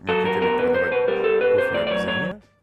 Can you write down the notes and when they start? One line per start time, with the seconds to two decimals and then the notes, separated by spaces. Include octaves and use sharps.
0.09 F#3 A4
0.25 D#2 A#4
0.41 B2 A#4
0.58 C2 B4
0.74 C2 C5
0.91 B2 B4
1.08 G3 A#4
1.24 C2 A4
1.41 B2 B4
1.58 B2 C5
1.74 A2 D5
1.87 D5
1.90 F#3 C#5
2.07 F#3 C#5